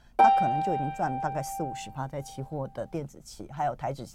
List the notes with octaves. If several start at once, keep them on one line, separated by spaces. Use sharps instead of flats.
G5 A#5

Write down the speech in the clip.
它可能就已经赚了大概四五十趴在期货的电子期，还有台指期。